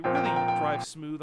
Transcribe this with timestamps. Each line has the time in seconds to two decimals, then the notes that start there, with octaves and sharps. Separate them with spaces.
0.04 A#1 A#2 F3 C4 G5
0.15 G5
0.26 A#5
0.36 G5
0.48 G5